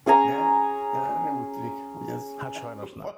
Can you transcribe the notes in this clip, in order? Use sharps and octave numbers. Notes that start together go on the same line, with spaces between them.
C#4 G#4 G#5 A#5